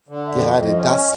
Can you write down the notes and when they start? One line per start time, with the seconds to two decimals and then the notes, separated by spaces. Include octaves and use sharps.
0.09 D3
0.26 E5
0.31 F2
0.43 F5
0.55 F2
0.61 D#5
0.77 C#4 D#5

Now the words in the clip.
gerade das